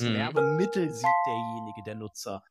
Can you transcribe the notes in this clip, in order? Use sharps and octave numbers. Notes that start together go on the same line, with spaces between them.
A#4 B4 G#5 F6
F5 A5 C6 B6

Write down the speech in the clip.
mhm. Werbemittel sieht derjenige, der Nutzer